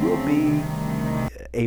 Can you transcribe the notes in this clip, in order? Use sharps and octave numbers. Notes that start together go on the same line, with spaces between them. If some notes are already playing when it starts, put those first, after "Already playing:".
Already playing: C#3 F#3 A3 C4
D2 C3 D#3 G3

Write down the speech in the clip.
will be a